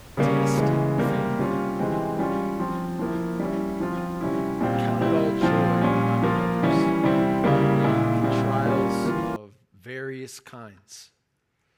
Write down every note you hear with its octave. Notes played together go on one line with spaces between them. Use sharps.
C#3 G3 A#3 C#4
C#3 E3 G#3
C3 G3 A#3
C3 G3 C#4 F4
C3 E3 G#3 C4
G3 C#4 F4
F3 C4 F4
F3 A#3 E4
G3 C#4 E4
F3 C4 F4
C3 G3 C#4 E4
A#2 G3 C4 F4
C3 G3 C4 E4
A#2 F3 C4 F4
A#2 G3 C#4
F3 A#3 F4
E3 G3 C#4 E4
C3 G3 C4 E4
C#3 G3 A#3 E4
A#2 G#3 E4
A#2 G3 C4 E4
G3 A#3 C#4 F4
E3 A#3 F4